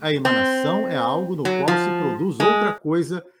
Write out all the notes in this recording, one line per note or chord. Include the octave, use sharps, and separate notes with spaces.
C4
F#3
F3
G#3